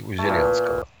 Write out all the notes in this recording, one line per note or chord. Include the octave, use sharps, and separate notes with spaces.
A3
E3
A#2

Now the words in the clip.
у Зеленского.